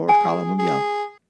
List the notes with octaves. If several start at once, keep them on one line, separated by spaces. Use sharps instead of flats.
G#4 G#5
G#4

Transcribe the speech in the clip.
ou escala mundial.